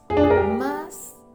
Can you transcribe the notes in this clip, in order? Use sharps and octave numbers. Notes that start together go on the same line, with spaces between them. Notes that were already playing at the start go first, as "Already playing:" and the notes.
G#4
D4
G#4
A#4
G4